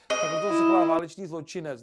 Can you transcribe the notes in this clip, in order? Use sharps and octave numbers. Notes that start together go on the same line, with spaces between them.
D#5
E4